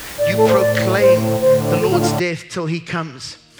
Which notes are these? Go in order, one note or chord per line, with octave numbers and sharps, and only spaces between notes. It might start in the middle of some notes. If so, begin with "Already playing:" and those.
A2 D5
A4
C5
A2 D5
A2 C5
A2 D3 C5
A2 D3 A4
F4
F4